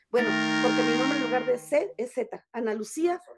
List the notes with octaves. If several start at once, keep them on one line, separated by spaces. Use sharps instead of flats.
D#3 A3 D#4 A#4 C6 A6 A#6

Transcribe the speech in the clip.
Bueno, porque mi nombre en lugar de C es Z, Ana Lucía